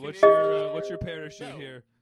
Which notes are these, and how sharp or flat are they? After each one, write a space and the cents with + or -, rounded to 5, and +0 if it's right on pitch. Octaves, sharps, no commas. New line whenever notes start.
G4 +45 D#5 +0